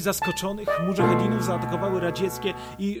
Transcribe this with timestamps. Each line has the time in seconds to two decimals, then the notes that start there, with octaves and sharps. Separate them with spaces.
0.22 A5
0.68 D5 D#5
0.99 B2 A3 F4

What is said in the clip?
zaskoczonych mujahedinów zaatakowały radzieckie i